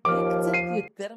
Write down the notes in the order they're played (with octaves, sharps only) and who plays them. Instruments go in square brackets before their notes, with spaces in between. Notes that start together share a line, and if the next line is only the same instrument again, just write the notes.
[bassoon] D#2 [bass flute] F3 [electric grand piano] D6 F6
[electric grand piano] C7 D#7